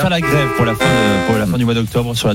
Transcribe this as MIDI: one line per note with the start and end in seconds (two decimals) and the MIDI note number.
0.22 0.72 64
0.22 0.72 67
0.22 0.72 68
0.80 1.26 53
0.80 1.26 56
0.80 1.39 60